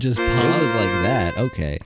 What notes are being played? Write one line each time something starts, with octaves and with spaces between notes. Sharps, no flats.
A#3 F4 C5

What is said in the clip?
just pop. It was like that. Okay.